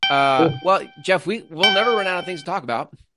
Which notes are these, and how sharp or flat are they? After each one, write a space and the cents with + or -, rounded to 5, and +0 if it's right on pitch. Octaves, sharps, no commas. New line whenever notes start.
G5 -15
G5 -35